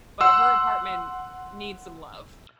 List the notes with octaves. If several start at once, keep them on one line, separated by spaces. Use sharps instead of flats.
F#5 C6 E6